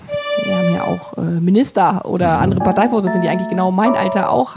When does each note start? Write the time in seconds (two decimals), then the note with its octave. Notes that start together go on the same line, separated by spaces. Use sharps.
0.11 D5
2.39 E2 G#2 C#3 F3 C4 E4
2.60 A3 E4 F#4 D5 G5 G#5
3.07 A3 F#4 E5 A#5 A6
3.85 C#5 D5 E5 A#5 B5 D6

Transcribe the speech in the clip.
wir haben ja auch äh, Minister oder andere Parteivorsitzende, die eigentlich genau mein Alter auch